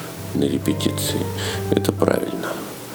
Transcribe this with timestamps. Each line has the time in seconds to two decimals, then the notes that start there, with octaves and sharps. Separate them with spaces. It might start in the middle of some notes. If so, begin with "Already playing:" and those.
Already playing: E3
0.17 G2
0.62 D3 C5
0.70 A#4
0.78 C5
1.07 G2 A4
1.20 A#4
1.30 A4
1.47 A4
1.53 G2 G4
1.98 F3 E4
2.43 F3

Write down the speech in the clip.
на репетиции. Это правильно.